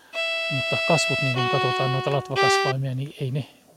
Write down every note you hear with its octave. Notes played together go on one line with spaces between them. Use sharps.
E5
F#4
G4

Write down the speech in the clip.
mutta kasvut, niin kun katsotaan noita latvakasvaimia, niin ei ne